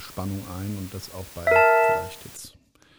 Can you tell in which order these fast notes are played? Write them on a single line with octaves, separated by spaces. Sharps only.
E5 A#4 A5